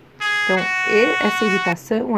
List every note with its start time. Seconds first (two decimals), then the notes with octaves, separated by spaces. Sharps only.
0.21 G#4
0.57 F#4